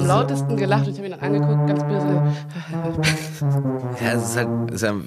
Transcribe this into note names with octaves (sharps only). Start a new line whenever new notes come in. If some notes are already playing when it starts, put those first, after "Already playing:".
Already playing: C#3
C#3
D3
E3
D#3
D3
C#3
C3
B2
A#2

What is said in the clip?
so- lautesten gelacht und ich habe ihn dann angeguckt, ganz böse. und Ja, es ist halt, es ist ja